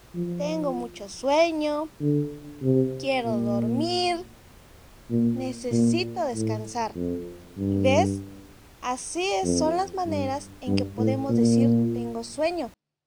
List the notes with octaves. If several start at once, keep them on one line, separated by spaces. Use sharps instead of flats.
F3
D3
C3
A#2
A#2
A#2
A2
F2
G2
F2
G2
G2
A2
A#2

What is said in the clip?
tengo mucho sueño, quiero dormir, necesito descansar. ¿Y ves? Así son las maneras en que podemos decir tengo sueño,